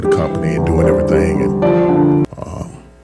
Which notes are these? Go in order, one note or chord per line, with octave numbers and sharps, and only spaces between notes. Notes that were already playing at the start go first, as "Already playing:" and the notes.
G3 G4
E3
E2
C5
G3 D5
G3
G3
F3 D5
D3